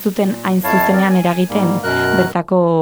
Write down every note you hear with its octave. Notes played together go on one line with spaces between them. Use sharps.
A#2
F2 E4 C#5 F5 A5
C4 A#4 D5
G#5
G#2 G3 A#3
F#2 B2 A#4 F#6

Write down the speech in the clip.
zuten hain zuzenean eragiten bertako